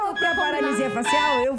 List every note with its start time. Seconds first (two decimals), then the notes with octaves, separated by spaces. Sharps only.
0.17 G#6
0.57 G#4
1.05 A5 B5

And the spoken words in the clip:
eu ter a paralisia facial, eu